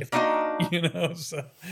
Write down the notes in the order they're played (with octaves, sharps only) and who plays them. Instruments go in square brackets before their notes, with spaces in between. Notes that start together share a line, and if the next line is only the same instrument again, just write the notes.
[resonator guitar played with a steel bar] A#3 D4 D#4 F4 F#4 D#5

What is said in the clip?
if that. You know, so